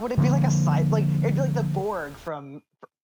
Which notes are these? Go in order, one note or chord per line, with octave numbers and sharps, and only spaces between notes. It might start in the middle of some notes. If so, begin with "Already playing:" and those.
D3 F3 A#3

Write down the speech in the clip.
Would it be like a side? Like it'd be like the Borg from.